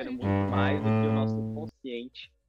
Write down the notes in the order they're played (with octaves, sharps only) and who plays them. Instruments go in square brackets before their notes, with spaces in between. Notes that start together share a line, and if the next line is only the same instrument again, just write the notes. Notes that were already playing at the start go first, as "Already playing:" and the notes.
[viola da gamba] G2
G2
A2